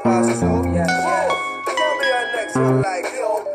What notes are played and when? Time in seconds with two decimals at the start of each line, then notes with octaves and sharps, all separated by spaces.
0.05 A#2
0.42 F2
0.88 F#5
1.30 C#6
1.77 B5
2.03 G#6
2.55 C3